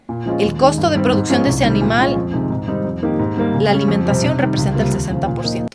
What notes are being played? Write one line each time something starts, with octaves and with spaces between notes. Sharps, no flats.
A#2
F3 G#3 C#4 F4
D#2
D#3 G#3
G2
D#3 G3 C4 G4
G#2
F3 G#3 C#4 F4
C2
C3 D#3 G3
A#2
G#3 C#4 F4
F2
C3 D#3 G#3 D#4
G#2
D#3 G3 C4 D#4
F2
D#3 A#3 D#4 G4
G#2
D#3 G3 A#3
C#3
G3 C#4
F2
C3 G3 C4 G4
C3
D#3 G3
C#2
C3 G3 A#3 F4
D#2
C#3 F3
A#2
F3 A#3 D#4